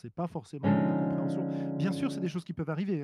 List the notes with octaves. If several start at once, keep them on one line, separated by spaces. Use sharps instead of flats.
D3 F3 G#3 C#4 D#4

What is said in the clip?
C'est pas forcément une incompréhension. Bien sûr, c'est des choses qui peuvent arriver.